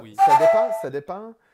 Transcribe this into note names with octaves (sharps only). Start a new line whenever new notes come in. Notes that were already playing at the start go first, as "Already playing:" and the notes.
G5
A5
E5